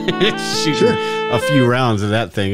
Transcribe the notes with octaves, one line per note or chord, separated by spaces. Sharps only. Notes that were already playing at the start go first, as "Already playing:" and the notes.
Already playing: E3 A3 D4
F#4
G4
A4
C5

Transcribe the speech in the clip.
shooting Sure. a few rounds of that thing.